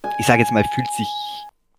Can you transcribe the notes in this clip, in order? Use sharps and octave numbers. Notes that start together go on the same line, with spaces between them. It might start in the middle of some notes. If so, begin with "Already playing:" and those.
G#5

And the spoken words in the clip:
ich sage jetzt mal, fühlt sich